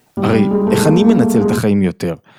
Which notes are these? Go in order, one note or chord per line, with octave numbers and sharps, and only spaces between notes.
G3
G3
G#3
A3
A#3
A#3
A3
G#3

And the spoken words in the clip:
הרי איך אני מנצל את החיים יותר?